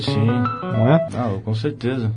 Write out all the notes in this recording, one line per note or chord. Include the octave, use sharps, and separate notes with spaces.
C#3
B3
E6
F#3
E5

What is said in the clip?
sim. Não é? Ah, com certeza.